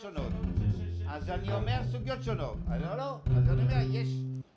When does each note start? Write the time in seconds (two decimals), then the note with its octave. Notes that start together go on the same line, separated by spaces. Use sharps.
0.17 E2
0.31 F2
0.43 F2
0.57 G#2
0.70 F2
1.21 F2
1.36 G#2
1.48 A2
1.61 A2
1.75 B2
2.01 C3
2.27 C3
2.40 D3
2.53 E3
2.67 E3
2.79 D3
3.26 C3
3.32 B2
3.45 C3
3.57 B2
3.71 C3